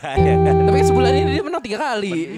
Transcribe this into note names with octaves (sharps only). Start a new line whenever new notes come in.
F2 E3 G4